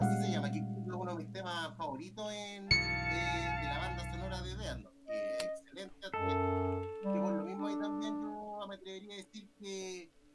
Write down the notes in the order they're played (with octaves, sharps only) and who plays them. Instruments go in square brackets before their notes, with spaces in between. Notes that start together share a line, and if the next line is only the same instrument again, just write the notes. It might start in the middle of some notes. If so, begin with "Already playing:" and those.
[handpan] A#2 G3 G#3 C#4 F5 F#5
[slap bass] B1 G2 E3 [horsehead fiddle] F5 A5 [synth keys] C#7
[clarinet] D#5
[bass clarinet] F#2 [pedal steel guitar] A4
[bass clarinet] G3
D4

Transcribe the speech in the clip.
Así se llama, que es uno de mis temas favoritos en, eh, de la banda sonora de Deando, que es excelente a todo esto. Que por lo mismo ahí también yo me atrevería a decir que